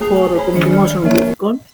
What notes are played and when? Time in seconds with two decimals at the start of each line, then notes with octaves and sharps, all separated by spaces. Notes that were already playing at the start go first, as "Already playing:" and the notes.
0.01 A3 G#4 A5 D#6 C7 F7
0.17 G#5
0.35 C5 C#5 G#5 B5
0.55 D#3 F3 C#7
0.71 D5 F6
1.04 F3 A#3 A#4 C#5 E5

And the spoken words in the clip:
χώρο των δημόσιων βιβλιοθηκών.